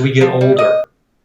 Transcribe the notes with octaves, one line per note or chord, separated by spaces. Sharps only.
F3
G3
D#5